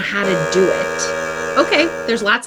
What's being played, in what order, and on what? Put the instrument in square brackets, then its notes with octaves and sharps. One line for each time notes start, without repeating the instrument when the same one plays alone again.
[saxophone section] E2 A#4 [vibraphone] C#5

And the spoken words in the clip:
how to do it. Okay, there's lots